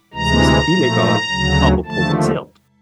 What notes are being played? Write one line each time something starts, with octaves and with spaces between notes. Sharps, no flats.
D2 C3 E3 G#3 A#5
A#2 F3 A3
D2 C#3 F#3
D#2 D3 F3 A3 A5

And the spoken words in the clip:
sie ist illegal, aber provoziert.